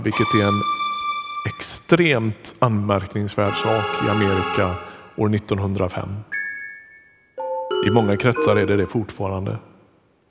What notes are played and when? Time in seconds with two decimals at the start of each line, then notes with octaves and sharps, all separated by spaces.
0.14 D6
3.44 F2 G#4 C#6 E6 F6
6.32 G#6 A6 C#7
7.38 C5 A5
7.71 F#4 G#4 E6 F6 F#7
8.34 D#4 A#4 C6 F#6 D#7